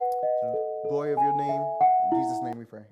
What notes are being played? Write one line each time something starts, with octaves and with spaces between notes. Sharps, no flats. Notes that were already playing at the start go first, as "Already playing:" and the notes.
Already playing: B4 F#5
D#5
A4
A4
G#5
E5
F#5
E4